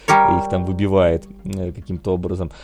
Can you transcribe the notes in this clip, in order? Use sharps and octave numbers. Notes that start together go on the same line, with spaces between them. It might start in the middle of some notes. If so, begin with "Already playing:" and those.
G3 G4 A#4 C#5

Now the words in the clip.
их там выбивает э, каким-то образом.